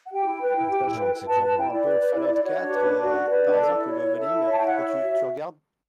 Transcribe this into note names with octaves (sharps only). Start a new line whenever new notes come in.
F#5
G4 G5
E4
B4
E4
G4
E4
B4
E4
B4 A5
B4 A5
E4 G5
E4 D5
B4
B4
E4
E4
D5
F#4 C#5
D4
B4
D4
C#5
F#4 D5
D4
B4
D4
A4
E4
C#5
E4
A4 E5
E4
C#5
A5
E4 G5
F#5
C#5 E5
C#5
F#4
F#4